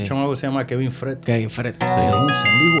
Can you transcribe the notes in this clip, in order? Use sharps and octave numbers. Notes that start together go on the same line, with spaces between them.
B2 F#3 A5
D#6
G#5
C7 F7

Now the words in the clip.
un chamaco que se llama Kevin Fred. Kevin Fred. Sí. es un sendo hijo